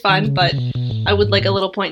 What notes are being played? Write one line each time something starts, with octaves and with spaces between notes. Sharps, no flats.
D#3
C#3
C#3
C#3
B2
B2
A2
F#2
G#2
A2